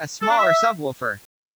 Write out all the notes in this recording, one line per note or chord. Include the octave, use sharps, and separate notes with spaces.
A4
D4
E5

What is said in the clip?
a smaller subwoofer.